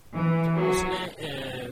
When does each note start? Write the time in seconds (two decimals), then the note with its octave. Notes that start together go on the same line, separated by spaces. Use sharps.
0.15 E3
0.55 F#3